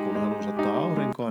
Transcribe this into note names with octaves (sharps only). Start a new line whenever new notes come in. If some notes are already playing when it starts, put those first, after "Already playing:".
Already playing: G#3 D#4 G4
G#3
D#4 G4
G#3